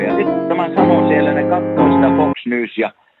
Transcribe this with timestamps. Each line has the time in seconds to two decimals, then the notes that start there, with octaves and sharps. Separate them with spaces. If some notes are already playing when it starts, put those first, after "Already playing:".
Already playing: C#3 F#3 A#3 D4
0.10 F4
0.26 E4
0.77 G#2 F3 G#3 C4 G4
1.76 F#2 C#3 F3 A3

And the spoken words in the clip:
Ja sitten tämä sanoo siellä, ne katsoo sitä Fox News ja,